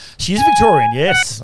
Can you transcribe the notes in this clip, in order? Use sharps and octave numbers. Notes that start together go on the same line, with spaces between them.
G#5
F#5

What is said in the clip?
She is Victorian, yes.